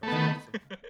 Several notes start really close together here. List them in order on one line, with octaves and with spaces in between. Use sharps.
A3 B3 D#3